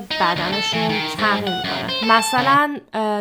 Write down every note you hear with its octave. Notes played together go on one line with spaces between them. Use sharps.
D#4
D2
A4
E3
D#3
G#2
F#5
F#2
C5
A4
A5
C#3